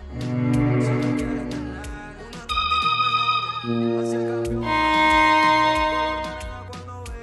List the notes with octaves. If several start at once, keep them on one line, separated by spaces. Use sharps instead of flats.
B2 D3
D#6
A#2
D#4 C6